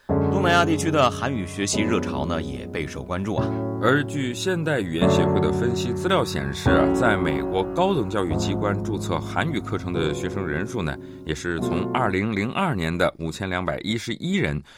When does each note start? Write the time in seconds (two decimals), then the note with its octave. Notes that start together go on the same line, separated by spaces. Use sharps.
0.09 F#2 D3 G#3 C#4
1.73 F#2 F3 G#3 B3 D4
3.37 A2 F#3 C#4
5.01 F#2 D3 F#3 A3 D4
6.66 A1 A2 F#3 C#4
8.30 G#1 G#2 F3
9.94 C#3 F#3 C#4 F4 B4
11.58 B2 F#3 A3 F4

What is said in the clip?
东南亚地区的韩语学习热潮呢也备受关注啊。而据现代语言协会的分析资料显示啊，在美国高等教育机关注册韩语课程的学生人数呢，也是从二零零二年的五千两百一十一人